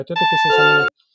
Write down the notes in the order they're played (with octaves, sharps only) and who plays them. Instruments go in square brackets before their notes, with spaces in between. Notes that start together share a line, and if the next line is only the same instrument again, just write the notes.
[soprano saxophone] A5
[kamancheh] F#4 F6 [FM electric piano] A4 C5